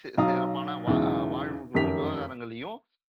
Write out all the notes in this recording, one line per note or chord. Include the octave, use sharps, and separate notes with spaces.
B1 F#3 F5 A#5 D#6
B1 E2 C#3 E3 G#3
F1 F#2 D#3 G4 B6 F7